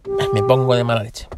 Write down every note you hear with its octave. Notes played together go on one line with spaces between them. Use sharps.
G4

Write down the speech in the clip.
me pongo de mala leche.